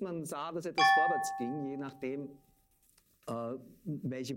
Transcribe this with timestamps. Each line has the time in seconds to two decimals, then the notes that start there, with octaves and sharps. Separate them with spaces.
0.78 G5 C#6 A6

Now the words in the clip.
man sah, dass etwas vorwärts ging, je nachdem, welche